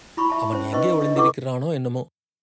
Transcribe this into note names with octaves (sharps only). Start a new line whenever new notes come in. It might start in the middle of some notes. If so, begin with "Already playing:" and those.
E4 B5 C#6
E5 A5
C#4 C5
D#4 B4 C5 D#5 C#6
D4 D#5
E4 A4 B4 F#5 C#6 D6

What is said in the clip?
அவன் எங்கே ஒளிந்திருக்கிறானோ என்னமோ.